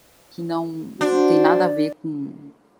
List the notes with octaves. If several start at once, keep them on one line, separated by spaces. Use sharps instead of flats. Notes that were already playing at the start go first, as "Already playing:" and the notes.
D4 F#4 C5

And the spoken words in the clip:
que não tem nada a ver com,